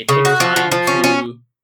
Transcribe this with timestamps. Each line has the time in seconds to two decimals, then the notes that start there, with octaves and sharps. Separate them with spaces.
0.09 C#3
0.25 F#4
0.40 F3
0.56 F3
0.72 F3
0.87 C#4
1.04 C#4